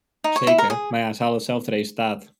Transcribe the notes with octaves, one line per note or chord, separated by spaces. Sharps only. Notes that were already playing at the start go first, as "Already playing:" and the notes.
D#4
C#5
E4
A#4
G#4